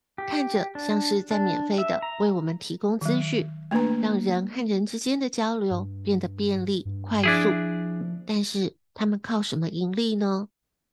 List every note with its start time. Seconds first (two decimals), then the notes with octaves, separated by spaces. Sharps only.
0.18 G4
0.75 D4
1.31 D4
1.78 E5
2.02 A#5
3.01 D#3 F#3
3.71 A3 A#3 D4 B4 A#5
5.71 G2
6.85 G2
7.24 F3 D4 E4 G#4